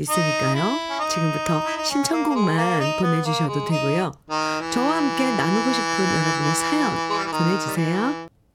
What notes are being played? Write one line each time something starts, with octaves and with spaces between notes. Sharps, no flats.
D#4
E4
C#4
D#4
E4
D#4
C#4
A#3
A#3
G#3
A#3
D#4
B3
A#3
G#3
D#4
D#3
E3
G#3
G3
E3
D#3
G3
E3